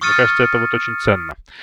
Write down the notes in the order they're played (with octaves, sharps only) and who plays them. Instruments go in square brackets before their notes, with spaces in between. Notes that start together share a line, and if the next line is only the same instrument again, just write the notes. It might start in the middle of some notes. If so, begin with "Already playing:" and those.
[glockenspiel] C#6 D#6 F6 A6 C#7 D#7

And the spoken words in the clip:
Мне кажется, это вот очень ценно.